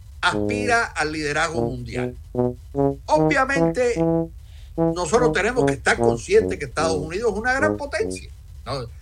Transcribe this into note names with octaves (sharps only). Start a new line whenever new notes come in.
G#2
A#2
B2
B2
C#3
D#3
E3
E3
E3
D#3
C#3
A#2
F#2
F#2
G#2
F#2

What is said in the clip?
aspira al liderazgo mundial. Obviamente, nosotros tenemos que estar conscientes que Estados Unidos es una gran potencia. No,